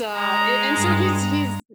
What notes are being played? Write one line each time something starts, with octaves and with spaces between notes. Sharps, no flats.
G#3 A#5
G2 A#5